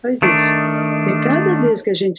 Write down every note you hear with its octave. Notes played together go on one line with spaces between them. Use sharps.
D#3 A3 D4